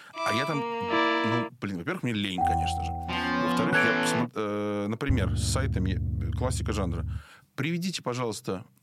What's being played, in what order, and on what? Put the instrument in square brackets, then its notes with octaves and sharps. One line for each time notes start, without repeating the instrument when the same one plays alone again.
[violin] E4 D6
A#3
[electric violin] E4 D5
[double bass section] E2 [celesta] F#5 G5
[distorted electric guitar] F3 [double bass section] B3 C#4
[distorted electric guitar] E3 A4 [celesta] F#6 G#6 D7
[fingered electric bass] D2 G2 A#2